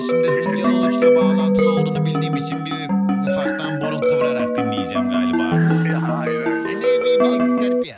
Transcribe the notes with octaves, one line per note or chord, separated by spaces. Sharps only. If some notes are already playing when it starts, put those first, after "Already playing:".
Already playing: B3 G4
B4
G4
G#3
B3
B3
B4
G3
G3
A#4
D#3
D#3
C#4
C#4
C#4
C#4
G3
C#4
C#5
D#4
D#4
A#3
B4
A#3
A#3
C#4
C#4
B3
B3
E4
E3
D#4
D#4
A#3
A#4
E4
G4
B4
B4
B3
B3
B3